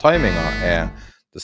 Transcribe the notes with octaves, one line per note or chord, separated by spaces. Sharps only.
G1 E3 A3 B3 E5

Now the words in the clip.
timinga, er det